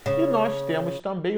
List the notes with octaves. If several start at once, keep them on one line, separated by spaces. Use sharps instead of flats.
C#3